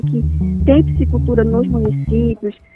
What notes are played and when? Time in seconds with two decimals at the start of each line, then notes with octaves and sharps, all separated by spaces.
0.03 D3
0.22 D#2
0.41 F#3
0.60 D#2
0.78 D3
0.96 D#2
1.14 C#3
1.34 D2
1.51 F#3
1.70 D2
1.88 C#3
2.07 D2